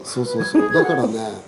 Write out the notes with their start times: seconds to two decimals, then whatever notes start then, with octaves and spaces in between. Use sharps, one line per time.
0.24 B4
0.38 G#6
0.56 G#4
0.70 G#6
0.84 F#5